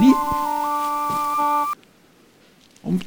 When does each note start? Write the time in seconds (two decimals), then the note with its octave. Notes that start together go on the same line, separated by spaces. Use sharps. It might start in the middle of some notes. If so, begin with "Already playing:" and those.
Already playing: D4
0.09 C6
0.27 C6
0.45 A#5
0.64 D6
1.37 D4